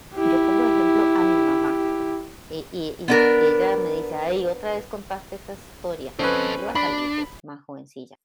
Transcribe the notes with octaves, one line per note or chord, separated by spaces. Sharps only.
E4 G4
B3 D4 A#4
C4 C#4 A4 B4 D#5
D4 B5